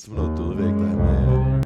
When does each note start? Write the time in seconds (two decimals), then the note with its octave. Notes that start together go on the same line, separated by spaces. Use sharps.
0.14 D#2
0.54 F#2 G#3
0.95 C2 F2
1.25 C3